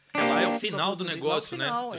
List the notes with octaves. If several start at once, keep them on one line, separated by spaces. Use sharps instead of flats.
A#3 D4 G4